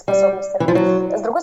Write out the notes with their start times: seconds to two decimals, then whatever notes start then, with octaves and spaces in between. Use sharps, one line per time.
0.08 G3
0.60 E3
0.68 F3
0.75 F#3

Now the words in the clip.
способностях. С другой